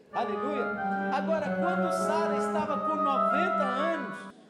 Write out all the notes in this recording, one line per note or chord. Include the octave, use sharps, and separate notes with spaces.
G#3 D5
D#5
F5
G3 G5
F#3 F#5
F5
E5
G#3
G3 D#5
D#5
D#5
E5
F5
E5
D5
C#5
B4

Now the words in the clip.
Aleluia. Agora, quando Sara estava com 90 anos,